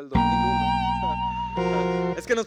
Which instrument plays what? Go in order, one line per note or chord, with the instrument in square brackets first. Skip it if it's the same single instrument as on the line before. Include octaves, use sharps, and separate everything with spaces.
[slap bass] B1 A#3 [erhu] G5 [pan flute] A#5
[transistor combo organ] F3 F#4 C5 [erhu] A#4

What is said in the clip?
el 2001. es que nos